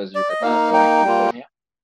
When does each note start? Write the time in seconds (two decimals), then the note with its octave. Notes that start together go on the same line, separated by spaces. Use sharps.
0.15 D5
0.29 D#5
0.42 A#3 D#4 F5
0.74 G5
1.04 G3 A#3 F4